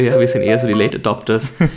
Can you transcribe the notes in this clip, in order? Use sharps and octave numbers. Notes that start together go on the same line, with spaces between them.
C5
E5
C#6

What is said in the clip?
Ja, wir sind eher so die Late Adopters.